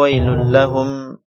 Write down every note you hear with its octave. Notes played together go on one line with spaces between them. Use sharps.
C3
E2
B2
D#3
B2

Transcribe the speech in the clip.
wailul lahum